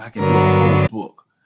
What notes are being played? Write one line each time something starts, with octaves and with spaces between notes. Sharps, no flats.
G2 D3 F#3 B3 A#4